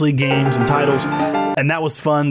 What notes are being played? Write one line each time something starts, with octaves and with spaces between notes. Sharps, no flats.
C5
D2 G4 A#4
C3 G4
A#2 G4
F3 A4
D2
D3
A5
D3 D#5 G5
G3 F5 A5